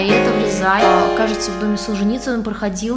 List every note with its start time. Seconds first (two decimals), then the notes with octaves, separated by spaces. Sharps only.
0.09 D#3 G#3 F#4 C5 C#5 D#7
0.79 F4 G#4 D5 D#5 F5 G5